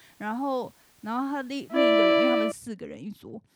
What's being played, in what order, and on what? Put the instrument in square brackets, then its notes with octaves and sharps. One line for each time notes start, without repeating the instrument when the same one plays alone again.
[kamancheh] E4 D5